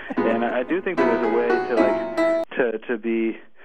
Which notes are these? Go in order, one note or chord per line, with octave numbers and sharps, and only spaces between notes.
A#2 G#3 B3
A#1 A#2 F#3 B3 E4
G#4
F#4
A#2 F#3 C#4 E4
E4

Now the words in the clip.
and I, I do think that there's a way to like to to be